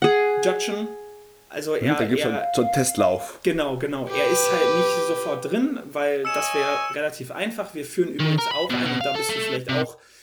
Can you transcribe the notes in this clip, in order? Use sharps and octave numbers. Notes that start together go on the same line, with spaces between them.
G#4 F#5
F5
G4 B4
C#5 D#5 G#5 E6 C#7 E7
D#3
A#4
B5
B2
B2
F5
A4
A3
C3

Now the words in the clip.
judgen. Also hm, er, da gibt schon so einen Testlauf. Genau, genau. Er ist halt nicht sofort drin, weil das wäre relativ einfach. Wir führen übrigens auch ein und da bist du vielleicht auch